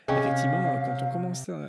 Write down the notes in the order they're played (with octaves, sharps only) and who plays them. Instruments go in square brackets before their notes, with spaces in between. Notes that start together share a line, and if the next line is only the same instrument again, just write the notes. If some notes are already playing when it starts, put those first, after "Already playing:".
[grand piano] C3 [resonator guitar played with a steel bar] C#4 [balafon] G#4 D#5 G5 [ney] F5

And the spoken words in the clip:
effectivement, quand on commence,